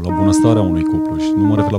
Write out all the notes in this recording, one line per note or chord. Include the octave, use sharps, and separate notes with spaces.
D#4
D4
D4